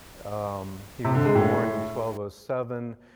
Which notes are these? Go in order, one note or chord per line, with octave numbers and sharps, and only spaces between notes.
C3
D3
G#3
A2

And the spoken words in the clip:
Um, he was born in 1207